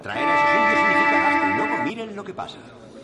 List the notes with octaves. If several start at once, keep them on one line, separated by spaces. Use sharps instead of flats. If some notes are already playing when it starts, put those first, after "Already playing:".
D4 E4